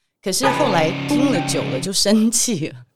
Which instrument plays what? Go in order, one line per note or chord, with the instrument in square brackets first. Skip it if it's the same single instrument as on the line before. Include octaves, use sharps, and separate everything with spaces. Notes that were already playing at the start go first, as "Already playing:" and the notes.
[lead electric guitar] C#3 F3 [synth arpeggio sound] G#4 B4 A5
[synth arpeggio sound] D4
G5